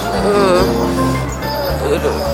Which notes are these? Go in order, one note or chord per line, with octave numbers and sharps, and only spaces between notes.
E3 G3
F2 A3
F2 A#3
A#3
F2
D4
C2 C5